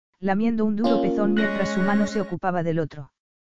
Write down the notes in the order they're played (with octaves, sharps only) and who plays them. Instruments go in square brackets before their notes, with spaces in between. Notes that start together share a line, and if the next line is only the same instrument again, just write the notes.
[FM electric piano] A#3 C#4 F4
[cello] G#3 C#4 [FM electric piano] F#6 A#6